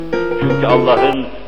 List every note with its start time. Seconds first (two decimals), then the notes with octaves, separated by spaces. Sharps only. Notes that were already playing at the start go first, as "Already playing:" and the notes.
Already playing: E3
0.13 F3 A#4
0.31 A#4
0.41 C#3
0.50 A#4
0.69 F3 A4
0.97 G4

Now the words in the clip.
Çünkü Allah'ın